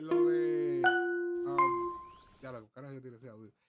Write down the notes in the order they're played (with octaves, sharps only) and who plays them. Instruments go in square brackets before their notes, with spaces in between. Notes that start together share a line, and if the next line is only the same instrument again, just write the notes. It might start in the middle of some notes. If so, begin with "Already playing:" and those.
[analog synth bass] F4
[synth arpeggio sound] F#5 F#6
C6